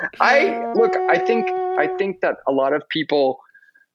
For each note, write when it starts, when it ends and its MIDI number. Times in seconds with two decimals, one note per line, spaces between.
0.20 0.70 58
0.75 2.14 66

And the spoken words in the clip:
I look. I think. I think that a lot of people